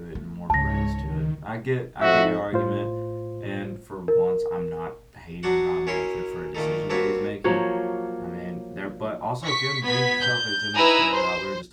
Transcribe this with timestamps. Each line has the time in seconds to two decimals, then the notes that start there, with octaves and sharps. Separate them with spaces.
0.15 A3
0.50 C#2 G#2 C#3 C#5 A5 A#6
0.97 D#3
2.02 F2 F#4 E5
2.53 A2 F4 C5
4.08 A#4
5.43 F#3 D4 F#4 F#5
5.87 F#2 C#4 E4 C#5 C6
6.55 A#2 D#3 A3 D#4
6.90 A3 A#3 C4 F#4 B4 C#5
7.44 F3 F#3 A#3 C#5
9.46 C#6 B6
9.85 B3 G#6 B6
10.21 G6
10.75 D#4 E4 B4 G#5 A#5 E6
11.12 C5